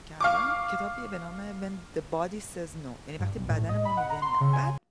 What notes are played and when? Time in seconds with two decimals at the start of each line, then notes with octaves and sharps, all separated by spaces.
0.21 F5 C#6 D6
3.19 G2
3.35 B1
3.49 A2
3.69 D#5
3.85 B5
3.97 F#5
4.10 A#5
4.22 C6
4.41 C#3
4.53 G#5